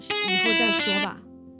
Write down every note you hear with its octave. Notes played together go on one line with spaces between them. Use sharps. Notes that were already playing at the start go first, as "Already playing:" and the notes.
G#4
F#4
E4
D4